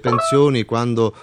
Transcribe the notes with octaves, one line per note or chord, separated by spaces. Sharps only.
A4
C#5
E5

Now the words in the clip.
pensioni, quando